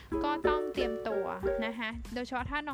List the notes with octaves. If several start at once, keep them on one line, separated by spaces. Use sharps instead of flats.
E4 G#4 C#5
F#4 A4 D5
F#4 A4 D5
G4 A#4 C#5
G4 A#4 C#5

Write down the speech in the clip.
ก็ต้องเตรียมตัวนะคะโดยเฉพาะถ้า